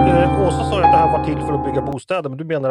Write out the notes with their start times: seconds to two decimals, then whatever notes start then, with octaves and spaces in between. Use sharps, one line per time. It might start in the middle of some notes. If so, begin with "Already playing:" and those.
Already playing: D#2 C#3 C4 G5
0.83 G#5